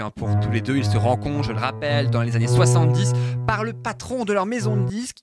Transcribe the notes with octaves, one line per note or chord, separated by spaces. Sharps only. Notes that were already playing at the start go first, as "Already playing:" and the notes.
G#2
G#2
A2
A#2
B2
B2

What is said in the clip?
hein, pour tous les deux. Ils se rencontrent, je le rappelle, dans les années 70 par le patron de leur maison de disques.